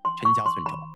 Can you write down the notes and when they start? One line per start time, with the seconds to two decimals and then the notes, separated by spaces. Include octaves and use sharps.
0.05 C6
0.25 C#6
0.46 C6
0.66 B5